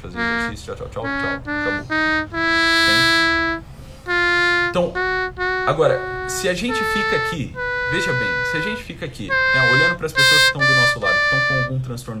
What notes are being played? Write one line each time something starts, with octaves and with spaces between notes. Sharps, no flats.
A#3
C#4
D4
D#4
E4
F4
F#4
F#4
F#4
A4
B4
C5
C5
D5
D5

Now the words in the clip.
fazia exercício, tchau, tchau, tchau, tchau, acabou. Entende? Então, agora, se a gente fica aqui, veja bem, se a gente fica aqui, né, olhando para as pessoas que estão do nosso lado, que estão com algum transtorno